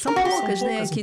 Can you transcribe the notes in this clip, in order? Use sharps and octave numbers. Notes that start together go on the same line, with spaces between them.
A#4
F#4
G4